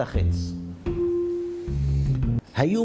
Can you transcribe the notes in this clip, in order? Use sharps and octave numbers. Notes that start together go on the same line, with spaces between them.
F2
F4
C#2
C3
A#2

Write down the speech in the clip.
החץ. היו